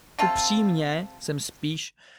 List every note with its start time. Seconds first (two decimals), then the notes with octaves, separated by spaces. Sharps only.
0.19 C3 F4 A4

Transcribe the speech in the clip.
upřímně jsem spíš